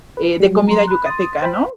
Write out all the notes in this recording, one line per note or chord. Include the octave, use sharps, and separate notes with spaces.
B4
F#3 G3
A#5 C6
B5 F#6
C6 D#6 A6
C5 G5 B5